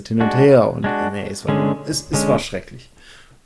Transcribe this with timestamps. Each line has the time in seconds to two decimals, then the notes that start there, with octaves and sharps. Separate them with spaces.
0.20 G#3 D4 F#4
0.84 G#3 D4 F#4
1.48 D3 G#3 C#4
2.13 D3 G#3 C#4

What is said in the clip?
Zeit hin und her. Und nee, es war nun, es, es war schrecklich.